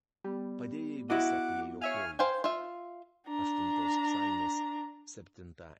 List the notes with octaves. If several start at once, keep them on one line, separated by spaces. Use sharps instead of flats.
G3 B3
E4 F#4 D#5 F#5 D6
C#5 E5 F5 G#5 F6
C5 F5 G5 G#5
F4 E5
D4 A#5